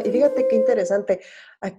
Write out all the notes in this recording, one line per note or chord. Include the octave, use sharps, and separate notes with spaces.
B4
D#4
C5